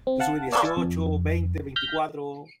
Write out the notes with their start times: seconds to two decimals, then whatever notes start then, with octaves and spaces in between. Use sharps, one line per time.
0.07 C4
0.20 F5 F#5 A5
0.52 D5 F5 G#5 A5 C#6 E6
0.77 F2
1.76 F6 G6 A#6 B6